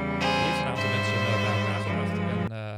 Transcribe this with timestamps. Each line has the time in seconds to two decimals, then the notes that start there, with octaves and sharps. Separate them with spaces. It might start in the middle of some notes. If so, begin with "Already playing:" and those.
Already playing: E2 C#3 G3
0.19 G#4 C5
0.74 G#2 G3 C5 E5
1.83 G2 F3 G#3